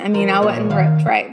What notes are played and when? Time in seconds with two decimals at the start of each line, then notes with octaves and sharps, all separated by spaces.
0.14 F3 A#4
0.42 A#2 C#5
0.70 D#3 F5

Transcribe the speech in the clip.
I mean, I wasn't ripped, right?